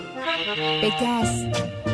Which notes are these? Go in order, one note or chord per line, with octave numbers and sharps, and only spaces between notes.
C4
E4
E3
G#3
D#3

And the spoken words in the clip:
Pecas.